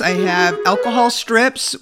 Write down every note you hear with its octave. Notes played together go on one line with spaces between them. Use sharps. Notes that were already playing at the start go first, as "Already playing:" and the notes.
G#4
F#4
E4
F#4
G#4
A#4
B4
C#5